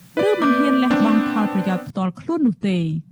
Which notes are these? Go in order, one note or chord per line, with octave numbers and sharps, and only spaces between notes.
B4 D5
A#3 D6 G6
B3 C4 D4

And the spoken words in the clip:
ឬមិនហ៊ានលះបង់ផលប្រយោជន៍ផ្ទាល់ខ្លួននោះទេ